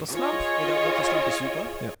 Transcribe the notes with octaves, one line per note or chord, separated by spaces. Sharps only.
F4 G#4 C#5 D#5